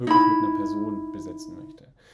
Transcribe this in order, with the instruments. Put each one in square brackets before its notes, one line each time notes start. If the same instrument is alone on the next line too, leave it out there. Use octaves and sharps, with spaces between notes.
[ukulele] D#4 E4 B5